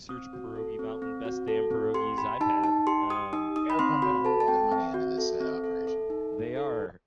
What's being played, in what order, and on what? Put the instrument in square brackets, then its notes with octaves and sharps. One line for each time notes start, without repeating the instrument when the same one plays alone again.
[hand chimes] C4 D#6
F#4
A4
C4
C4
F#4
A4
C4
G4 C6
G4 B5
D#4 A5
D#4 A5
G4 C6
G4 D#6
D#4 D#6
D#4 D#6
B5
C4 C6
F#4 B5
A4 A5
A5
C4 G5
C4 E5
F#4
A4
C4
A4
A4
D#4
D#4
A4